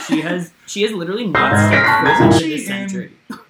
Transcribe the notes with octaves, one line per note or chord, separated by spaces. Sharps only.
D#6 E6 G6 A#6 C7
G#2 F6 G#6 A#6
C6 F6 A#6 B6 C#7 D7
A5 C#6 F6 F#6 B6 C7
A#5 G#6
G2 A#2 D#3 E4 F4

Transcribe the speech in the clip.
She has she has literally not Uh, stepped foot into she this in- century.